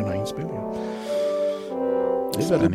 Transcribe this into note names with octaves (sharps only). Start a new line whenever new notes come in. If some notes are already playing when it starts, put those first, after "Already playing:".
Already playing: D3 A3 C4 G4 D5
B2 F#3 A3
G3 D4 A4 D5
F#2 F#3 C4 G4 B4
D3 G3 C4 E4